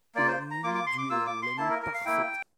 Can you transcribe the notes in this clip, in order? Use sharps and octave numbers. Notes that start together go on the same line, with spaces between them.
A#3 F4 D5
C5
A#5
A#3 F4 D6
D6
C6
D6
A#3 F4 E6
D6
C6
A#3 E4 A5
A#4
A#4
F5
A#3 E4 G5